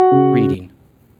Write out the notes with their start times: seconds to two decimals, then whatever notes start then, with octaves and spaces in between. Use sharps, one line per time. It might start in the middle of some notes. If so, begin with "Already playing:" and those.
Already playing: F#4 F#5
0.12 C#3